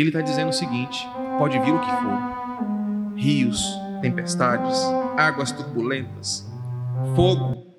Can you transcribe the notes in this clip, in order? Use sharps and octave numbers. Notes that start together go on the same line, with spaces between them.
C4
B3
C4
B3
B3
G#3
G#3
G3
F3
C4
B3
D3
G2
B2
C3